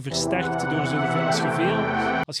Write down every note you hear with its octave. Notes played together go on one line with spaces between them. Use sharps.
E2 C3 E3
F#5
F#5
E5
E2 C3 E3 A3 G5
G5
F#5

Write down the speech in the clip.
versterkt door zo de, als je veel, als